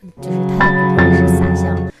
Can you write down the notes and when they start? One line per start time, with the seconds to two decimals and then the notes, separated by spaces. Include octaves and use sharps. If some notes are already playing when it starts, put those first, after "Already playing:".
0.21 C#3 F#3
0.60 B5 A6
0.97 F2 A6